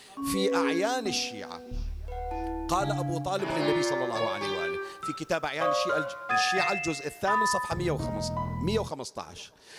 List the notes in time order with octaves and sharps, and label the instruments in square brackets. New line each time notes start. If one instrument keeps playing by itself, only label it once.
[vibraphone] C#4
B4
C#4
G#4
[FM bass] B3
D1
[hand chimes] B4 F#5
E4 A5
[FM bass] C#3 [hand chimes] D4 F5 G#5
[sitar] G#2 C3
A#2 F4
C#5
G4
[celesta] E6
C5 D5 F5 C#6 D#6
C#5 C6 F6
F#5 D#6 G#6 A6 D#7
F5 A#6 C7 E7
B5 D#6 A6
[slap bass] D1
[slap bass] E1 A#3 [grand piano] D#4
[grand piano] B5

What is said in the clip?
في أعيان الشيعة. قال أبو طالب للنبي صلى الله عليه وآله في كتاب أعيان الشيعة الجزء الثامن صفحة 115